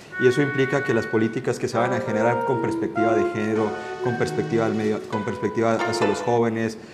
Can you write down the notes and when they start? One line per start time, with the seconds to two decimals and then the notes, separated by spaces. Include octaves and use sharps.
0.12 F#4
1.73 G3 C5
2.07 A#4
2.54 E4
2.96 F4 F5
3.56 F#4 A4 D#5 F#5
4.05 D#3 F#5 G6
5.12 B4
5.79 F4 A4 A#4
6.02 B4 A5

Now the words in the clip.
y eso implica que las políticas que se van a generar con perspectiva de género, con perspectiva, al medio, con perspectiva hacia los jóvenes,